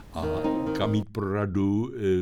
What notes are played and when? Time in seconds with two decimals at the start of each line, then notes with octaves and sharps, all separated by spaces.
0.23 D#3
0.37 D#2
0.44 C4 D#4
0.51 D#2
0.66 D#3
0.82 D#3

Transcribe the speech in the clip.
a kam jít pro radu, eh,